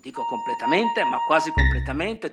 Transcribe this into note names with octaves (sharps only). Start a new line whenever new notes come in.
A#5
C2 A6 A#6